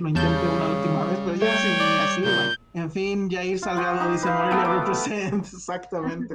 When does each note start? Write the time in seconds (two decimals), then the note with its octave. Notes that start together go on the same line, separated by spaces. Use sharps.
0.15 E2 C#3 G3 A5 G6
1.42 A3 C#5 G5
1.80 D5
2.25 A#2 C#3 G3 G6
3.62 F4
3.77 F#4 G#4 C5 F#5
4.00 D#4 G4
4.23 B4 F5
4.51 A3 B3 G4 A4
4.65 D6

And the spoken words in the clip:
lo intente una última vez, pero ya sin ni así, bueno. En fin, Jair Salgado dice Morelia represent, exactamente.